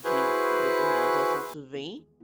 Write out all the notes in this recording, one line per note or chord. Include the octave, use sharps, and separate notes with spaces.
E4 F#4 G#4 B4 C5 G#5